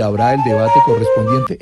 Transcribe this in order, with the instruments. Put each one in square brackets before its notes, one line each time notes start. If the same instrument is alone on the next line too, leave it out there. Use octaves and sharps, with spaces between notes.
[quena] G#5
A5
C#5
A#5
A#4
C5
D6